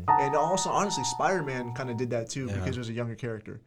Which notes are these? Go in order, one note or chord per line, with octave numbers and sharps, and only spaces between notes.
F#5 A5 A#5 D#6